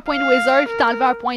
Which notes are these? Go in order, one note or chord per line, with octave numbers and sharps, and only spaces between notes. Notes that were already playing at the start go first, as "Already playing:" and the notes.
F5
A#4